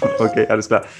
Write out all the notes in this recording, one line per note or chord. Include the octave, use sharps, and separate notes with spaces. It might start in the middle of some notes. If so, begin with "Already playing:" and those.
C#5
C5
F5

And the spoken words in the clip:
okay, alles klar.